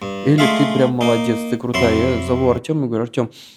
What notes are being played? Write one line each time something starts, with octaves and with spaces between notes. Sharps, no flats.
G2
G#3 A3 F4 G#4 E5 F5
A#3 D#4
F2 F#3 E4 C6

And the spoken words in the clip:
Эля, ты прям молодец, ты крутая. Я зову Артема и говорю, Артем,